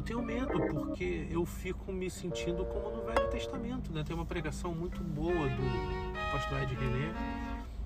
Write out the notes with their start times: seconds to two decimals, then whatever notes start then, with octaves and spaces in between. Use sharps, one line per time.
0.17 C#4 D5
0.50 D#4 E4 G4 A4 A#4 C5
0.76 C#4 D#4
2.31 A#2
3.16 C#5
5.27 F4 G#4
5.60 F#4 A#4
6.14 D#5 G#5
6.73 A3 C#5
7.13 A#3 C#4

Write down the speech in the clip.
tenho medo porque eu fico me sentindo como no Velho Testamento, né? Tem uma pregação muito boa do, do pastor Ed René,